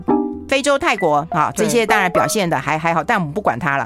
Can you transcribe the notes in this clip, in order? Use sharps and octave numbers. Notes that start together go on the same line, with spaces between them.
B3 D4 D#4 G4 G#5
B6
F5
A4 F#5 G#5
D#5 C#6 D#6 E6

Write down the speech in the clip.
非洲、泰国啊，这些当然表现的还还好，但我们不管它了。